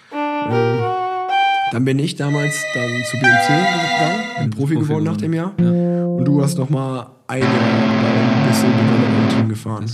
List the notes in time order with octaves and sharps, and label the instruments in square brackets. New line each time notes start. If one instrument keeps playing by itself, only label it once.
[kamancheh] D4
G4 A#4
F#4
G5
[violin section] D#5 B6
[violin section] B3 F5 B6 [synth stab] G5
[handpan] F3
[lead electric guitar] A2 C3